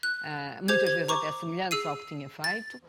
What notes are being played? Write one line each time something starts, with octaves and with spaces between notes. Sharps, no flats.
F#6
G4 C5 G6 G#6
G#6
A#5 C#6 D6
G#4 E6 C7 D#7
A6